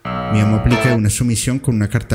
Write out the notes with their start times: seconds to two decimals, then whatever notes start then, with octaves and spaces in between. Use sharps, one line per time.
0.05 B1 E6
0.71 A2 A4 A#4 E5